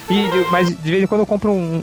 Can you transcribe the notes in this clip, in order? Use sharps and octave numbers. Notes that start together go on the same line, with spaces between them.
A4
F#4
A#4
C5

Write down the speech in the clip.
e, mas de vez em quando eu compro um,